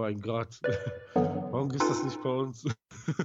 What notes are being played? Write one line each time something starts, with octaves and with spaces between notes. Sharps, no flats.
B4 D5
G2 D3 E3 F#3 B3
C#4 D#4 F4 A4 B4 G5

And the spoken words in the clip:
mein Gott, warum gibt's das nicht bei uns?